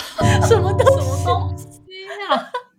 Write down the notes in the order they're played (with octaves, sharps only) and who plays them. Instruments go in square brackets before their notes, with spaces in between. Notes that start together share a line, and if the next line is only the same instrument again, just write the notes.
[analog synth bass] F#2 [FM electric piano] A2 F5 B5 [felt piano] D3 F#3